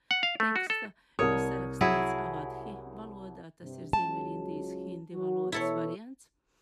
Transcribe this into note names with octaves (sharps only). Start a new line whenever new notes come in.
F#5
F5
A3
F#4
A4
C2 A#4 C#5 D#6
F#3 E4 G#4
G2 C3
C#2 C#3 F#3 A5
F#3 F#4
B2 E3 E4 A4 C#5